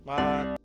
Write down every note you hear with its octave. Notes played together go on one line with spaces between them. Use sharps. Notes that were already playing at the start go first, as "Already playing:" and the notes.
C2 D5